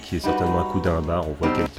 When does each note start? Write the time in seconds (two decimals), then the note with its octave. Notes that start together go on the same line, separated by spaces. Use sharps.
0.24 G3 D#4 F#4 B4
1.43 B2 G3 C4 D#4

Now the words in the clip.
qui est certainement à un bar. On voit qu'elle